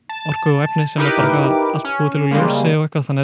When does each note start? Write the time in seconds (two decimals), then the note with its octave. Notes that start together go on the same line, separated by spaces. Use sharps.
0.09 A5
0.98 D#4 E4 G4 A#4 B4 D6
1.84 C#4
2.31 C#3 G3 G#3 A#3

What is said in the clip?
orku og efni sem er bara eitthvað allt búið til úr ljósi og eitthvað, þannig